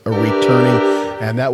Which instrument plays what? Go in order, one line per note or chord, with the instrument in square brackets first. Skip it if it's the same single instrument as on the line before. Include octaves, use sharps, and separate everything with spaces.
[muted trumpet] D4 [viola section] G4 [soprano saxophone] A#4 [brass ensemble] B4 D5 E5